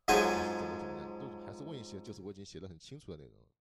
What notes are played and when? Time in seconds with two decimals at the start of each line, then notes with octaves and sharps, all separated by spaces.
0.08 F2 G#2 F#3 G#4 C5 G#5